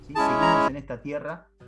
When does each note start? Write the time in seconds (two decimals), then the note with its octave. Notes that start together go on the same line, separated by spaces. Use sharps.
0.15 G#3 C#4 E4 G#4 A5
0.42 A#5